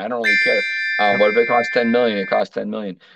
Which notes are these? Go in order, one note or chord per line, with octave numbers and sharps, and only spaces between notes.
G6 A6 C7 D7